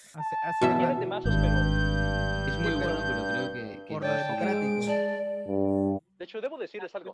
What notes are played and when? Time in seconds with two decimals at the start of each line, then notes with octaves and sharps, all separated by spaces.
0.19 A5
0.61 B2 E3 E5
1.25 G#1 G2 G6
4.02 C#5 D5 G5 A5
4.40 G#3 C5 D7
4.87 D5 A5
5.47 G2